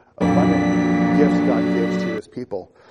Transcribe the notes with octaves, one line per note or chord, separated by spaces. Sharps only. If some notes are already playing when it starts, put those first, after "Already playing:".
A#1 F2 A#2 F#3 D5 B6